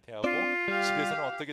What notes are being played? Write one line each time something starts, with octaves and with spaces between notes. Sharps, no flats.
C4 D4 F4 D5
G3 G4 F5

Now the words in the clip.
대하고 집에서는 어떻게